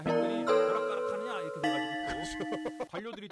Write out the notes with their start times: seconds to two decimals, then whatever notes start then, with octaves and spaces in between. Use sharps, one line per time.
0.06 E3 B3 E4 A#4 D5
0.47 A4 B4 C#5 C6 E6 F6
1.63 D#4 F5 A6 B6 F#7